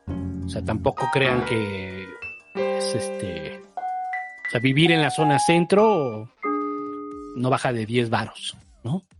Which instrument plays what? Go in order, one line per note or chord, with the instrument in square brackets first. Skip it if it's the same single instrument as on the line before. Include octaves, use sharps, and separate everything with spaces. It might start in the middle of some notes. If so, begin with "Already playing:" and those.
[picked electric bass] F1 F#2 A2 C#4
[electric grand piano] G5 A#5 D#6
D2 B2
A#4 B4
E7
G3 G4 C5
[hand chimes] F#5
B6
B6
F#5
G#5
[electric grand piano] D6
[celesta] D4 G#4 D#6 C7